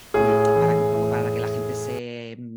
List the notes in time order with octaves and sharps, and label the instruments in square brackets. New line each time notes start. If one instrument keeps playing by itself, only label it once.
[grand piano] A2 G#4
E3
A2